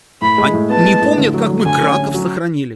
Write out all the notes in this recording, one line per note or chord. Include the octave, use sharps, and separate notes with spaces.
A2 B5
G#3
A2
B3 A5
G#3
A2
D3
F#3
F#3
D3 G#5
C#4
C#4
F#3